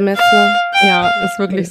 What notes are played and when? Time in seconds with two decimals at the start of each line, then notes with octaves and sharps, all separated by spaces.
0.15 F5
0.74 G5
1.02 F5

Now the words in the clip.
Messe. Ja, ist wirklich